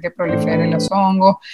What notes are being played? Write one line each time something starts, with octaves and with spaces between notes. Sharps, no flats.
D5
A2 E3 A3 D4 C5
B4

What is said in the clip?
que prolifere los hongos,